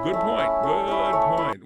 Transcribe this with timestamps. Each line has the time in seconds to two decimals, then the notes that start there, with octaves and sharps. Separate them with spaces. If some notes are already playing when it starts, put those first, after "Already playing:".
Already playing: C#4 E4
0.13 A3 E5
0.39 C#4 E4
0.63 A3
0.88 C#4 E4
1.06 E5
1.13 A3 C#5
1.37 E4 E5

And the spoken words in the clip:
Good point. Good point.